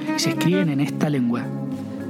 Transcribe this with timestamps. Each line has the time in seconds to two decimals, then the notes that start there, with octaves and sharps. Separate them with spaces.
0.07 D#4
0.22 E4
0.36 D#4
0.51 D4